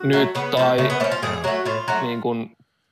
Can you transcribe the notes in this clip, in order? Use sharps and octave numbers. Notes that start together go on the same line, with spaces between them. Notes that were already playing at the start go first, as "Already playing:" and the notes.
Already playing: F#4
F#3 A3
C#3 B3
F3 A3
C#3 A3
B3
F3 A3 C#4
F4
A2 G#4
F#3 A3 F#4
A2 F4
F#3 A3